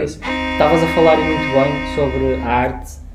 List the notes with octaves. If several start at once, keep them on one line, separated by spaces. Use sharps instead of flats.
C4 D#4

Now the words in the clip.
disso. Estavas a falar e muito bem sobre a arte